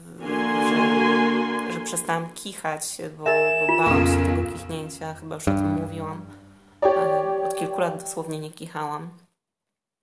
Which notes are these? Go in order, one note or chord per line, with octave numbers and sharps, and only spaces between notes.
D3 A#3 F#4 A#4 G#5 C6
G#4 A#4 E5 E6 A6 E7
F4
B1 F2 A#2 C#3 F4 A4
G2
G4 C#5 D5